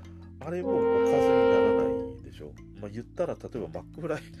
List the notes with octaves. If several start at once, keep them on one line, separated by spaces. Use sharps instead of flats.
A3 C4 A#4